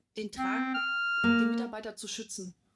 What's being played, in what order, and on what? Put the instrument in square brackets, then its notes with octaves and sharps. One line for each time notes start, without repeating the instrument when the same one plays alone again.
[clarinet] C4
F6
[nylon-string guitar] A#3